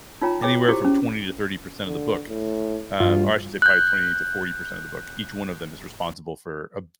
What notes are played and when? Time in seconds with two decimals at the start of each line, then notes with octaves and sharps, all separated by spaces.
0.22 D#4 F4 C#5 G5 A#5
0.42 G#4 C#5 G5 D6
0.68 E4 F#4 G4 C5 D6
0.85 C#4
1.87 D3
2.28 A2
3.00 D2 G2 F4
3.62 F#6 G6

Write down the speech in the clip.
anywhere from 20 to 30 percent of the book um, or I should say, probably 20 to 40 percent of the book. Each one of them is responsible for a